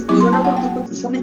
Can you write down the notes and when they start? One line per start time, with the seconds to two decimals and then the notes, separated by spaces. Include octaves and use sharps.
0.08 F#3 B3 E4 D6
0.20 C6
0.33 A5
0.45 F#5
0.57 G5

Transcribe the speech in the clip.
y poder orar por tus peticiones,